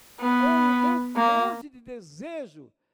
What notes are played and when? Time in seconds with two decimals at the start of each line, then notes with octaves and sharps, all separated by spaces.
0.21 B3
1.16 A#3